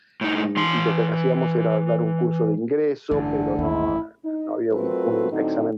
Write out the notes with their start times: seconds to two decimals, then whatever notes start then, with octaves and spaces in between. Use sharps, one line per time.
0.21 A2 D#4
0.57 E3 C6
3.11 A1 G2 D3
3.59 D#2 E4
4.25 D#4
4.71 F#3 A3 C4 F4 A#4 B4
5.31 A2 D3 F#3 C4 D#4